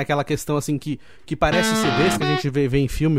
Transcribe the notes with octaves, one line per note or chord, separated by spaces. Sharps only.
A3
G#2 F4
F#4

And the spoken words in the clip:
Aquela questão assim que, que parece ser besta, que a gente vê, vê em filme,